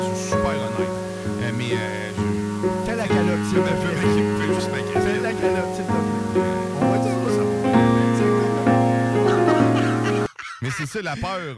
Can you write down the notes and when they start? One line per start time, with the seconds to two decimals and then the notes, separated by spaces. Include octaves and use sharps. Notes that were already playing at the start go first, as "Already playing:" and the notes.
Already playing: G#2 F#3
0.32 G#2 C#5
0.78 F#3
1.25 G#2
1.71 F#3
2.18 G#2
2.63 F#3
3.10 G#2 G#4
3.56 F#3
4.03 G#2 G#4
4.49 F#3
4.96 G#2 F#4
5.43 F#3
5.88 G#2 A#3
6.35 F#3
6.81 A#2 C4
7.28 G#3
7.64 C4
7.73 A#2 A#3
8.20 G#3
8.66 A#2 C4
9.13 G#3 G#4
9.26 F#4
9.37 F4
9.48 D#4
9.60 A#2 C#4
10.06 G#3